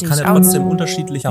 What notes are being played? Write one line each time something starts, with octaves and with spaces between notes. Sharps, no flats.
F#3